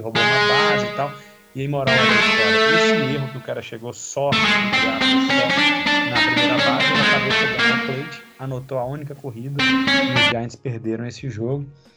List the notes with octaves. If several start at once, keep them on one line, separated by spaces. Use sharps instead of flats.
G#3
A#3
A3
G#3
A3
A3
G#3
C4
C4
C#4
C#4
D4
D4
D#4
D4
C#4
C4
A3
G#3
A3
A#3
C4
C#4
D4